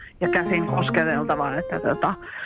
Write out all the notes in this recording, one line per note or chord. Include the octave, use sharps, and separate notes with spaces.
F4
G#3
C3
A#3
A#3
C5
C5
G#4
F4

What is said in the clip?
ja käsin kosketeltava. Että tota,